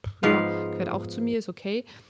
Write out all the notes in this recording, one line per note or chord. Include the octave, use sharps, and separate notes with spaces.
G#2 F3 B3 F5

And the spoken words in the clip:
ja, gehört auch zu mir, ist okay.